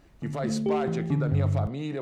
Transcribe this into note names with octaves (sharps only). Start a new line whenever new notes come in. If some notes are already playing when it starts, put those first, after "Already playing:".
D3
A3
G4
E3
D3
G2